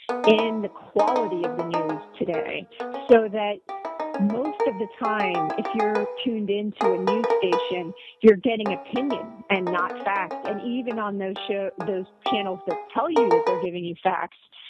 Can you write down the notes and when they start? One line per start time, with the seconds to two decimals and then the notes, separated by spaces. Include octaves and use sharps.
0.09 B3
0.24 D#4
0.38 E4
0.99 D#4
1.07 E4
1.16 D#4
1.44 B3
1.59 E4
1.74 D#4
1.89 G#3
2.34 A#3
2.80 B3
2.94 C#4
3.09 E4
3.69 G4
3.85 E4
4.00 D#4
4.14 C#4
4.30 E4
4.45 G#4
4.60 A#4
5.05 G#4
5.20 G#4
5.35 G4
5.50 E4
5.65 G4
5.79 G#4
5.95 B4
6.81 G#4
6.84 A#4
7.07 B4
7.24 B4
7.30 A#4
7.52 B4
8.66 C#4
8.96 G4
9.10 E4
9.55 E4
9.67 D#4
9.78 B3
9.90 B3
10.00 C#4
10.16 D#4
10.31 C#4
10.45 G3
10.91 G#3
11.36 G3
11.80 G#3
12.26 G4
12.70 G#4
13.16 A#4
13.31 A#4
13.47 B4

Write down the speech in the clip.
in the quality of the news today so that most of the time, if you're tuned into a news station, you're getting opinion and not fact. And even on those show, those channels that tell you that they're giving you facts,